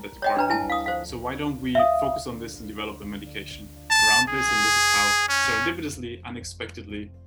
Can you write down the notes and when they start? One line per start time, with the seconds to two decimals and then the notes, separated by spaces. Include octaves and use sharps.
0.22 C#5 D#5 G5
0.37 D4 B4 A#5
0.50 E4 G#5 A5
0.70 F5 D#6
0.86 C5 F5
1.75 E5 F5 D#6
3.91 A5
4.29 G#4
5.29 C#4